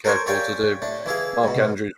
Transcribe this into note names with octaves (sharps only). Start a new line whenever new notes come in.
A4 A#4 C5 C#5 G#5
G4 C#5 D5 F5 G5 G#5
A2 D4
E3 E4 G#4 F5
G#2 B2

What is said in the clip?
capable to do. Mark Andrews